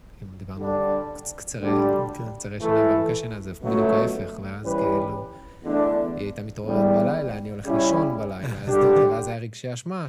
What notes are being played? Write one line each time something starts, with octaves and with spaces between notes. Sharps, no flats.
D3 G3 D4
D2 D3 G3 D4
E3 A3 E4 A4
C#2 B2 F#3 A3
E3 G3 C#4 G4 B4
E2 D3 A3 D4
E2 D3 G3
C#3 G3 C#4 E4
D3 G3 D4 G4